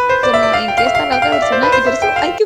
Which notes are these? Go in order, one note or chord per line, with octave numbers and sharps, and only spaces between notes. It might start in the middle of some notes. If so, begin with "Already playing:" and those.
Already playing: B4
C5
D5
E5
D5
F5
G5
F5
E5
F5
G5
F5
E5
D5
C5
B4
C5
E5
G5
F5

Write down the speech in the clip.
como en qué está la otra persona y por eso hay que